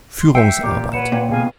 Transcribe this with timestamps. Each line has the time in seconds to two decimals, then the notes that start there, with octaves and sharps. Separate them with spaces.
0.18 C6
0.35 E5 G5 E6 G6 C7 C#7
0.64 A#2 G4 D6
0.93 B4 C#5 F#5 B5 C#7 E7
1.12 A#2 G5
1.29 C#2 B2 G#4 F5 G#5